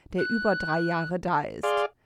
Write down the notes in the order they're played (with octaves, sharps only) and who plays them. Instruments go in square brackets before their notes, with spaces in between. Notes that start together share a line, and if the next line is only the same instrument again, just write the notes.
[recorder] F#6
[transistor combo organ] G#4 D5 F5 [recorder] C6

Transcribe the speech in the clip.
der über drei Jahre da ist,